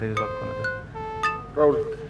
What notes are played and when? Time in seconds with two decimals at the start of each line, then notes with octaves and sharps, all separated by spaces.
0.17 C5 D#6 C#7
0.64 F#6
0.95 A4
1.23 D#6 A6 E7